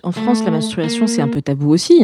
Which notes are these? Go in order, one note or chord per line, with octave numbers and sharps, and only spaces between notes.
A3
A#3